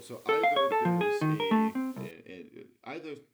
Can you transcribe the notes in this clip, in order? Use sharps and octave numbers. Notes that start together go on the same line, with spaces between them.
A4
F5
C#5
A4
F3
G#4
D#3
A#4
A3
C4
C2